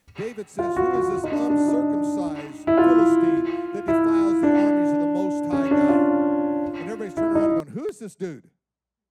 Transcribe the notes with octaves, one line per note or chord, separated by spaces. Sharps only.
F4
F#4
F#4
D#4
D4
D4
D#4
E4
F4
E4
D4
C#4
D4
F4
E4
D#4